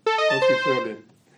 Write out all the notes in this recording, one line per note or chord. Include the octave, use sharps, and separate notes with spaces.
A4
D#5
A5
C5